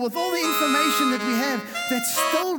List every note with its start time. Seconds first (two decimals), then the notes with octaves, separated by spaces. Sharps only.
0.13 B4
0.43 G#3 D#6 E6
1.19 G#3
1.75 F5
2.17 E4 C#5 D#5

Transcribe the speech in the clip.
with all the information that we have, that still